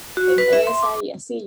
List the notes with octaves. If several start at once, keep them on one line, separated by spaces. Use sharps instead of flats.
F#4
B4
E5
C6
D6